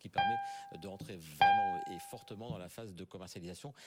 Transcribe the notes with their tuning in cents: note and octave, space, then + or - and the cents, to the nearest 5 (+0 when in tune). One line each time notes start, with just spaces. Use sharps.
G5 +25
G5 +30